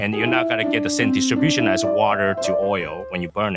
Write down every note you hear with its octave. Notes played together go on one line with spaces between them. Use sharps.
G#4
F4
E4
D4
C4
D4
E4
D5
E5
E5
C5
D5
C5
C5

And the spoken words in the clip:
and you're not gonna get the same distribution as water to oil when you burn